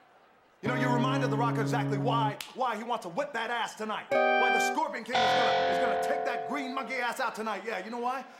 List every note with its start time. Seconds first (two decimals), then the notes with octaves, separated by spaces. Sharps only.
0.66 C#3 D#4
4.11 B3 G4 C#5 D#5 G5
5.15 A4 C5 F5 F#5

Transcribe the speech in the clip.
You know, you reminded the rock exactly why why he wants to whip that ass tonight. Why the Scorpion King is gonna is gonna take that green monkey ass out tonight. Yeah, you know why?